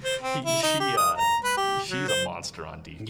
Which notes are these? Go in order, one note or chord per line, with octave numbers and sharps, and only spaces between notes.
C5
C4
E4
D#4
G4
D#6
A#5
B4
G4
F#3
C5